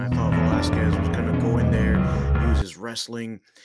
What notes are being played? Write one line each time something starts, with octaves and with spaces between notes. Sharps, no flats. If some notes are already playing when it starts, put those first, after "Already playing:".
Already playing: B2
E2
E2
E2 D4
E2
E2
E2
B2 C#4
E2
G3
C#2 F#3
C#2
C#2
C#2